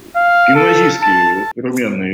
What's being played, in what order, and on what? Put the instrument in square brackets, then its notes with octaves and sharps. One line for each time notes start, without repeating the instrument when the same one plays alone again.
[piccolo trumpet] F5
A4
A5